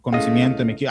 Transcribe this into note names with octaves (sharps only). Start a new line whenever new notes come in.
C#2 A3 C#4 E4 G#4 D#5 F5